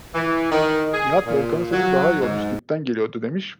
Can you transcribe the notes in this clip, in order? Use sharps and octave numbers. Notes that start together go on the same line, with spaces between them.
E3
D#3
G#4
A#2
F#3
G#2